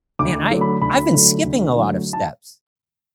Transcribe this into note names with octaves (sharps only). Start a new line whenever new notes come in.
D2 D6
D3 F#3 A3
B5
D2 B5
D3 F#3 A3
D2
D3 F#3 A3
A5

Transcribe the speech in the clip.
man, I, I've been skipping a lot of steps,